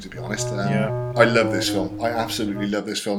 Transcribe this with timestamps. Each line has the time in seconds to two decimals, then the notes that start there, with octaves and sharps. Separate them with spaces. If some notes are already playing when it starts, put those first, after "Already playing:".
0.12 B2
0.37 B2
0.63 C#3
0.88 B2
1.13 B2
1.38 A2
1.64 G#2
1.88 G#2
2.53 B2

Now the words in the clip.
to be honest. Um, Yeah. I love this film. I absolutely love this film.